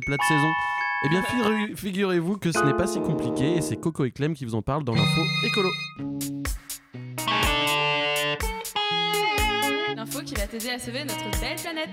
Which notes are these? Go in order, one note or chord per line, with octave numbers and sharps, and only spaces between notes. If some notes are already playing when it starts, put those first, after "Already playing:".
C#7
G#5 B5 C#6 A6 E7 G7
G#6 C#7
F7
A3 F4 G#4 D#6 F#6 D#7
D#2
D3 F3 D#6 C7
A3 G#4
A4 D5
G#4